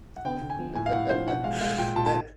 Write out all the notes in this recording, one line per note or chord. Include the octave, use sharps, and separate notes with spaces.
F#5
D3 G5
D3
G#5
F3
A2 G#5
F5
A2 F#5
F3 C5
B2 F#5
G#3 F5
G#3 F5
A#2 G5
A#2 A5
A5